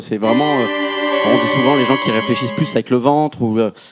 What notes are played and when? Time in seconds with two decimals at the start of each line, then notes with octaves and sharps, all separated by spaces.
0.24 D4 G4 B5 C6
1.12 C#5
2.17 G#3